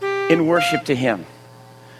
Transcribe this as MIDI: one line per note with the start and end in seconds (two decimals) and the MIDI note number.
0.01 0.36 67
0.56 0.78 77